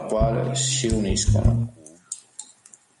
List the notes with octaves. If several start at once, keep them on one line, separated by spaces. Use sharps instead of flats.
C3
A#2
G#2
G#2
A#2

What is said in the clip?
quale si uniscono.